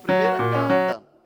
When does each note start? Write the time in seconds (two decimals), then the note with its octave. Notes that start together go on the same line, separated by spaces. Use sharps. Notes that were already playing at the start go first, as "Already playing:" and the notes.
0.09 F#3
0.25 F#4
0.39 A#2
0.55 C#4
0.70 F#3